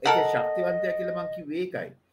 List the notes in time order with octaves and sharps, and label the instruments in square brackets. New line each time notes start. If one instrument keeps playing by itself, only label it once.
[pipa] A4 A#4 F#5 [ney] D#5